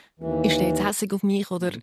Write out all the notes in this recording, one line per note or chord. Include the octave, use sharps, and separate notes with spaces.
D#2 E3